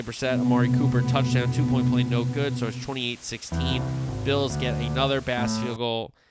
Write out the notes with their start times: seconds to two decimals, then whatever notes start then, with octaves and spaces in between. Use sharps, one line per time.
0.24 F1 B2 B3
3.52 E2
3.71 C2
4.08 G#1
4.50 D2
5.38 A2